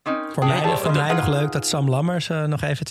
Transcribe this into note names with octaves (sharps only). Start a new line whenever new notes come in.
C4 C#4 D#4 A#4
D4 G#4 G5
G3 A3 G#4 C#5 D5 A5
C#3 G#3
D#4 F4 G#4 B4 F#5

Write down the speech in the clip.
Voor, Ja, mij, dat- voor mij nog leuk dat Sam Lammers eh, nog even het